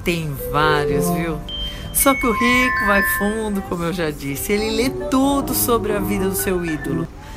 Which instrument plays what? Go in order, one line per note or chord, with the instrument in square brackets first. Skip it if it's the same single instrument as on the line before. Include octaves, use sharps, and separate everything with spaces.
[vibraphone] B4
[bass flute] G4 [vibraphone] A4
[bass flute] F3
[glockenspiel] G7
C#7
C6
B6
A6
G6
A6
[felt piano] C#4
B2
D5
B1
G#2
F#4
G#2
G4
F#6
A6
E3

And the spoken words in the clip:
tem vários, viu? Só que o rico vai fundo, como eu já disse. Ele lê tudo sobre a vida do seu ídolo.